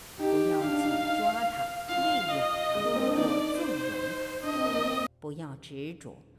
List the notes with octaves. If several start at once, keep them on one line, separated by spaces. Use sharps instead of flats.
D#4 G4
D4 F5
D4
D#4
F4 F5
D#5
G#3
A#3
C4
D4
D#4 D5
C5
D4 D#5
C4
A#3
A#3
C4